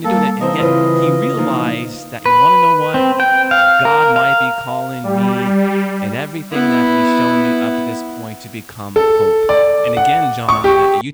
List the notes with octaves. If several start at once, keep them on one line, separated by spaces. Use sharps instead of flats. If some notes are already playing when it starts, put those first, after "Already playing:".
G3 A#3 A4
E3 A#4 C5 D#5 E5
C#3 C4 E4 F4 B4
F3 A#3 D#4 E4
B4
C4
G5
F5
A#4
F5
G3
B3 E4
A4
D5
F#5
C#6
G4